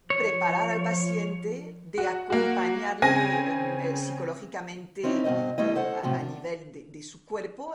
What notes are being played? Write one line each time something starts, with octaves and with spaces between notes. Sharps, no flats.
F3 C#5
F#4
A#3 F#4
C#3 C4 G5 G#5 A#6
C4 C#4 D#4 E4
G2 B2 D#3 C5 D#5
G3 A3 E4 D#5
A4 C5 F#5
A2 C3 F3 F#3
D4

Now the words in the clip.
preparar al paciente, de acompañarle em, eh, psicológicamente y eh, a, nivel de, su cuerpo,